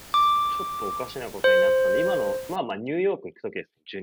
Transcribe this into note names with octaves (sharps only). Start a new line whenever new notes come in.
D6
C5